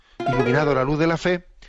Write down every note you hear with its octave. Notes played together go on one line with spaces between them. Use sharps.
F4
F5
B4
G#4
A#4